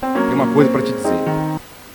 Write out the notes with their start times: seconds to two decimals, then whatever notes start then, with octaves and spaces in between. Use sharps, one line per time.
0.03 C4
0.15 F#3 A#3 C#4
0.37 A#2
0.59 C4
0.81 G#3
1.04 G#3 C4 D#4
1.26 D#3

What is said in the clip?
tem uma coisa para te dizer.